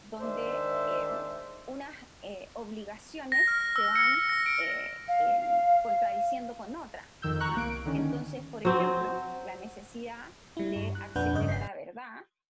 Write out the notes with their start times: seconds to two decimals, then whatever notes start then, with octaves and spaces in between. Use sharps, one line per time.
0.21 D#3 G#3 D4 C5 E5
3.32 A#6
3.48 F6
3.61 A#6
3.76 E6
3.96 C#7
4.14 A#6
4.29 A#6
4.46 D7
5.08 F5
7.22 F2 D#3 E6 G6
7.40 A#5 C#6 F#6
7.55 C2 A#3 D7
7.85 D3 D#3 C#4
8.65 F#3 C4
10.57 G3 E4
10.76 G2
10.95 F#6
11.16 F2 A#2 D4 B4 F#5 G6
11.33 G2 C#3 D#5 G6
11.51 G1 C7